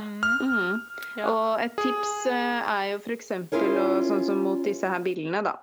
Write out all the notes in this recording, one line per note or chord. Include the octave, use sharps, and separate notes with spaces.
F6
G#4
C#4 E4 F4 G#4 A#4 C#5